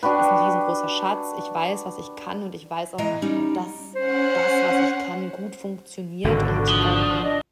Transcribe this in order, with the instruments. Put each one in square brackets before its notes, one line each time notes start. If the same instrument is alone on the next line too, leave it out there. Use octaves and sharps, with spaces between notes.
[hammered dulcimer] D4 F#4 G4 B4
[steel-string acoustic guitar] B2 E3 G#3 D#5 A#5
G3 C#4 D#4
[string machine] C#4 F#5 [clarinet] C5
[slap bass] G#1 B2 D3 [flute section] D4 F#4 [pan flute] A4
[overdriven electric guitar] F3 [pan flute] D#6
[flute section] D4 D5 D#5